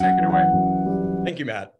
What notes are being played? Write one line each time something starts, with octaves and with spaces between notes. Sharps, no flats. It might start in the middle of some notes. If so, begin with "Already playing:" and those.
Already playing: F#2 F#5
E3
F#5
F#2
G3